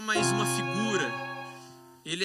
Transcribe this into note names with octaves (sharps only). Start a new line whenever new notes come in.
C3 F4 C#5 G#5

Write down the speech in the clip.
mais uma figura? Ele